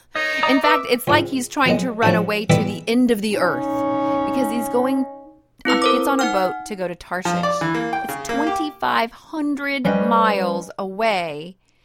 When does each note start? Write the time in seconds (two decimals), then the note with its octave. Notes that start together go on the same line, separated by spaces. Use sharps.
0.15 D#4 A#4 C#5 D#5
0.43 D5 D#5 A#5 D#6
0.64 B4 E5 D6
1.07 C#2 G#2
1.66 A#1 F#3 G#3 D#5
2.03 F3 C#4 D4 E4 F#4
2.50 E3 G3 G#3 B3 E5 D6
3.33 C#4 D#4
5.65 C4 E4 B4 E6
5.82 A#4 C5 D6
6.19 D#4 F#5 F6
7.25 F3
7.43 D5
7.61 E3
7.74 A#3
7.93 G5
8.09 C#3
8.29 A#3
8.47 G4
9.84 G3 C#4 B4 C5 D#5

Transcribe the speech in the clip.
In fact, it's like he's trying to run away to the end of the earth because he's going, he gets on a boat to go to Tarshish. It's 2,500 miles away